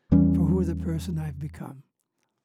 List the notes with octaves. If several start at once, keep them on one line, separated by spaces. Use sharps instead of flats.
E2 E3 G3 C#4